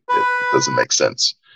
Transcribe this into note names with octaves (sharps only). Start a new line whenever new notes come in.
B4